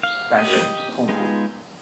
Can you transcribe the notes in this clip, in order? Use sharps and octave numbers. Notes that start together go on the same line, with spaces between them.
F5
G4 D#5
G#3 B3 D#4 F4 G#4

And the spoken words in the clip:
担心痛苦？